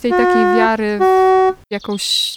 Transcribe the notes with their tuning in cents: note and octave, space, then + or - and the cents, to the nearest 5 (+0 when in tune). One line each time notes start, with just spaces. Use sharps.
F#4 -45
F#4 +30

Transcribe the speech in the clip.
tej takiej wiary w jakąś,